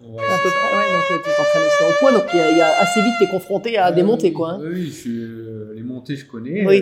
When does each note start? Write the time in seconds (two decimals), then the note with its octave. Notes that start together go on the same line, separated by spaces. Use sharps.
0.21 C#5
1.26 D5
2.30 F5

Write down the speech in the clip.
Ouais, À c'est peu ça, près. Ouais, ouais. donc euh, tu t'entraînes aussi dans le coin. Donc il y, a- il y a assez vite, tu es confronté à des montées. oui, Quoi, hein. Oui, oui, je suis- euh, les montées, je connais, Oui.